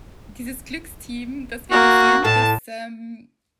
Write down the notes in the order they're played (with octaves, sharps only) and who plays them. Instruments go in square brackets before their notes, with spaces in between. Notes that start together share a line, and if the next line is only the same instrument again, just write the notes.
[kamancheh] A#3 [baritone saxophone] F#4
[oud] A2 [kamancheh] A5